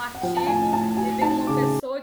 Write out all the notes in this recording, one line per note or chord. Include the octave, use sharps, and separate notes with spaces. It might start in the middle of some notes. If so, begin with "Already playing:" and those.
F#5
F3 G5
A5
A2 G#5
A2 A5
F#3 G#5
D#4 A5
C#3 D6